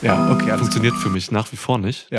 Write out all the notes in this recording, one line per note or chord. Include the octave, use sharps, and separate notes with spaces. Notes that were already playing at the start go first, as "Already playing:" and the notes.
E3 G3 B3 D#6
D6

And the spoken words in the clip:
Ja, okay, alles Funktioniert für mich nach wie vor nicht, Ja.